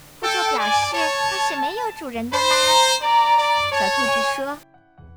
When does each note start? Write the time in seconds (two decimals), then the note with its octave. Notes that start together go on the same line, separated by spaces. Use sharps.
0.24 A4 G5
0.59 D5 G#5
0.94 C#5 A5
2.33 C5 B5
2.67 A#5
3.02 D5 A#5
3.37 D5
3.72 C#5 A5
4.07 G#5